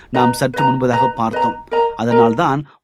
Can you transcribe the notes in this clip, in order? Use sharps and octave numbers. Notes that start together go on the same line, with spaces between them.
B4 D#5 A#5
B4 D#5 A#5
B4 D#5 A#5
B4 D#5 A#5
A#4 D#5 A#5
A#4 D#5 A#5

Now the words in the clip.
நாம் சற்று முன்பதாக பார்த்தோம். அதனால்தான்